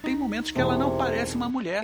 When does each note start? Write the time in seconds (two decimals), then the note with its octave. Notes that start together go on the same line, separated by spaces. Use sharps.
0.04 D#4
0.55 E1 C3 C4 A5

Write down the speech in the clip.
Tem momentos que ela não parece uma mulher.